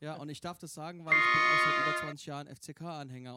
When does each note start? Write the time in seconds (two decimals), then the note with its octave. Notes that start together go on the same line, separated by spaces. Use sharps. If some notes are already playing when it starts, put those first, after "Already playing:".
1.12 F4 D#5 C#6 C7